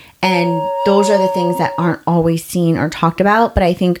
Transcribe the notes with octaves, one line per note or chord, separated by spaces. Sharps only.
C#5 A#5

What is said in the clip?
And those are the things that aren't always seen or talked about, but I think